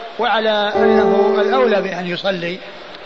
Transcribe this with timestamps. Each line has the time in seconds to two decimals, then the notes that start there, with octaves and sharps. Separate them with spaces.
0.73 A3 G4 D5